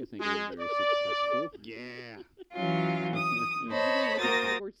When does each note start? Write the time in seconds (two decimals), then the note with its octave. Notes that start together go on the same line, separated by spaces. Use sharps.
0.20 G#3
0.59 D5
2.53 E3 F#3 C#4 F4
3.14 D#6
3.71 C5 C#5 D#5 A5 B5
4.20 A#3 F#4 A#4 C5 D#6 A6